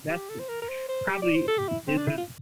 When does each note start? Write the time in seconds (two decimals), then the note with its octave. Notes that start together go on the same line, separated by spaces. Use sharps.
0.09 G4
0.29 A4
0.40 C5
0.49 A#4
0.62 A#4
0.69 C5
0.89 C5
1.08 G4
1.22 D5
1.35 C5
1.48 A4
1.58 G4
1.68 E4
1.88 C4
1.98 D4
2.08 E4
2.18 F4